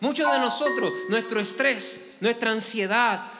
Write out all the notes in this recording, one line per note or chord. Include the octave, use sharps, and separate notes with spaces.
F5 G#5 A#5 C6 F#6
F#4 C#6 A#6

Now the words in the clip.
Muchos de nosotros, nuestro estrés, nuestra ansiedad,